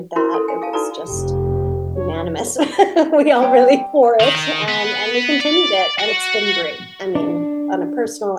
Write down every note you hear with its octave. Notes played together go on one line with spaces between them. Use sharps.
C#4 E4 F#4 A#4 C5 C6
A4
G#5
G#4 F5 A5
D#4 F#4 A4 B4 D5 A#5
F1 F2 G4
D4 C#5
G3 C4 G4 C#5 G5
D#3
B3
D5
F#4
D4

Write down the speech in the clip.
of that, it was just unanimous. we all really for it, and and we continued it, and it's been great. I mean, on a personal